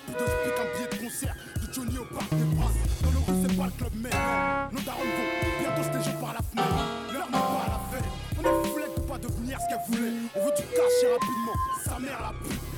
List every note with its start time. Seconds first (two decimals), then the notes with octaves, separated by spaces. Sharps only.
0.11 B4 D#5
2.32 D#3
2.61 A1
3.03 D#2
3.28 F#3
4.12 F#3 C#4 F#5
4.97 E4 F4 A4 C5
5.65 D3 E5
6.57 D#3 E3 F#3 B3 G4 A4
6.76 C#3 A#3 C#4 E5
7.09 E5
7.33 G2 D3 F3 C4 C#4 F#4
8.44 E4 G4 C5 D5 C6
9.57 F5
9.88 A#3
10.33 D5
10.72 B4
11.19 C6